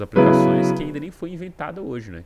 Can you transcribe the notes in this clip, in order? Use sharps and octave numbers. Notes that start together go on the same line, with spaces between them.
C#3 F#3 B3 E4 B4